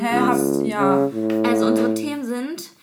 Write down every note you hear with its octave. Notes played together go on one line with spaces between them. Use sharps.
C#2
C#3
A2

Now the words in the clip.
Hä? Hab, ja. Also unsere Themen sind.